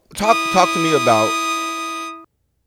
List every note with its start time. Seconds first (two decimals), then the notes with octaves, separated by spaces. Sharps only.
0.22 E4 D#6